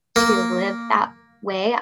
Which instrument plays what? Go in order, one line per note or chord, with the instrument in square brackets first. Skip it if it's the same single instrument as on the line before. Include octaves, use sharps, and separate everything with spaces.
[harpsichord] A#3